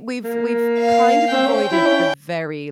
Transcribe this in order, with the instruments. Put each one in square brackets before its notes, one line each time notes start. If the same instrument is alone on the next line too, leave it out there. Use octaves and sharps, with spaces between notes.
[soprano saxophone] A#3
[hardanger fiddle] F5
[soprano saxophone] C4 [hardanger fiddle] G5
[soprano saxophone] C#4
E4
C#4